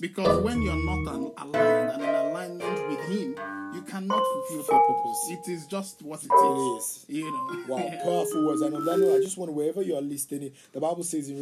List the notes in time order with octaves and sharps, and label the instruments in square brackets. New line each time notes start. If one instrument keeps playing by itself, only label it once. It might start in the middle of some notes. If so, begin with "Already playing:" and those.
[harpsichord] E2 B4 D5
[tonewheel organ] D#2 D#3 C#6
A#3 E4
[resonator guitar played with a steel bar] A#2 B3 D#4 A4 B4 E5
A#4 C5 C#5 D#5 E5
F4 G#4 A#4 C5 D5
A#4
G2
[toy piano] C5 C6
A#4 G#5
G4 A#4 C#5 F#5 B5
[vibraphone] C6
F4
F5
G#4
D#4
E4
G4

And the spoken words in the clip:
Because when you're not aligned and in alignment with Him, you cannot fulfill your purpose. It is just what it It is. is. You know. Wow, Yeah. powerful words. And on that note, I just want wherever you are listening, the Bible says in